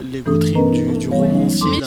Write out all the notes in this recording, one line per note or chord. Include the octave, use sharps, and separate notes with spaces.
G2 E3 A3 D4 A4 D#6
B3 C#4 A#4 B4 D#5 A#5
D#4
E3 G3 B3 C#5 F5
F#3 G#3 C#4 D#4
F2 A4 C6 D6